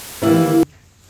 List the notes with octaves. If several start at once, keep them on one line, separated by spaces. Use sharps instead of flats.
D3 E3 G3 A#3 E4